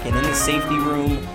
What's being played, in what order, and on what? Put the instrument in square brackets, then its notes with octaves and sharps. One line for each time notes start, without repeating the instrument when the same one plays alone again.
[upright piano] B2 [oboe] C#5
[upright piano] C#3
[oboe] D#5
[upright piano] D#3
[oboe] G4
[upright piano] C#3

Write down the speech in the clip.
and in the safety room.